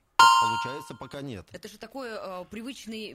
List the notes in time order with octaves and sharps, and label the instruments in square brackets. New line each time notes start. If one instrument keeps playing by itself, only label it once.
[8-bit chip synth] A#5 C6 F6